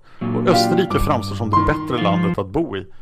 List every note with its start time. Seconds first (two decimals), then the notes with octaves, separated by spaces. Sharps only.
0.21 A#2 F#3
0.52 D4 F4 G4
0.90 G2 D6
1.53 D#3 C6
1.98 F3 F4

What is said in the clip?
Och Österrike framstår som det bättre landet att bo i.